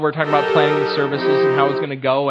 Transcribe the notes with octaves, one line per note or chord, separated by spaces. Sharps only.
F#3 D#4 G4 A4 A#4 D#5
F3 C4 D#4 E4 G4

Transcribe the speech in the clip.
We are talking about planning the services and how it's going to go.